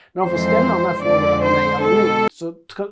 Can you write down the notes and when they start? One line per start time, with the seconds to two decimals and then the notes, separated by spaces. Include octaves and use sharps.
0.24 F2 E3 G#3 C5
1.04 F2 D3 G#3 D5
1.44 C5
1.83 B2 G#3 A4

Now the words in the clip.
När de får ställa de här frågorna till mig anonymt så,